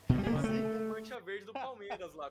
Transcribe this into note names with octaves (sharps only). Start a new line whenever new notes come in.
B2
G3
A#3
C#3
A3